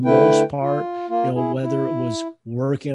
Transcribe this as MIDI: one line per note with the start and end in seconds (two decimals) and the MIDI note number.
0.05 0.43 50
0.05 0.43 57
0.05 0.43 64
0.05 0.43 71
0.05 0.43 79
0.62 1.06 65
1.09 1.29 58
1.09 1.29 65
1.35 1.52 64
1.35 1.52 68
1.63 2.27 64